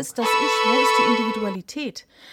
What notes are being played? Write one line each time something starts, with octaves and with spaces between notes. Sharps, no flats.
A4 B4 B5 C#6 E6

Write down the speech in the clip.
ist das Ich, wo ist die Individualität?